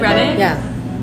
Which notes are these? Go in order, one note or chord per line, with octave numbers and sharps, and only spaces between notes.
E4 B4 C#5 E5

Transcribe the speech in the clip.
read it? Yeah.